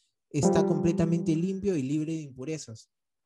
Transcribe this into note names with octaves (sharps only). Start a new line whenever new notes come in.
F3 G3